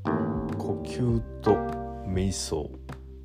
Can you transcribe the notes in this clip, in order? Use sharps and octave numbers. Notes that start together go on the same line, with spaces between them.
A1 D#2 A2
A#3 G4